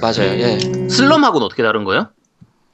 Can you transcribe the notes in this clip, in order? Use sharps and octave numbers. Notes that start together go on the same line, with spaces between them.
C2 F#3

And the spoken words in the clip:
맞아요. 예. 슬럼하고는 어떻게 다른 거예요?